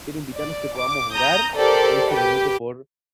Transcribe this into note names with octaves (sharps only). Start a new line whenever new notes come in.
D5
D6
A#5 D#6 G6 A#6
G4 A4 A#4 C5 D5
G4 B4 G5